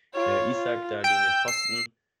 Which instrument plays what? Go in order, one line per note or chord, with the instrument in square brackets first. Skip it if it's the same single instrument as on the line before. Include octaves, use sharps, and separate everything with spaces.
[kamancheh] F4 C#5
F4
[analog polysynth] G5 [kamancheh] E6
[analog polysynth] C7